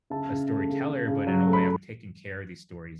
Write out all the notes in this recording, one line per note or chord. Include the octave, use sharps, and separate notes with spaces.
C#3 E5 A5
C#3
A3
C#3
C#3
C#3
F#3
A3
B5